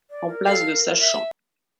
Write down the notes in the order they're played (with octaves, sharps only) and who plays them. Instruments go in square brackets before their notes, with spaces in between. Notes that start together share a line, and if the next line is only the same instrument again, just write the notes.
[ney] D5
A#4
[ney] A4 [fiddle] F5
[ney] A#4
A#4
[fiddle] E5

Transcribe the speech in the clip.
en place de sachant.